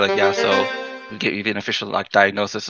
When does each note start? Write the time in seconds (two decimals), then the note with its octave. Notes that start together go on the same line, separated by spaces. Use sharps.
0.08 G3
0.22 G3
0.37 A#3
0.51 C4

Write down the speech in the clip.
like, yeah, so we gave you an official like diagnosis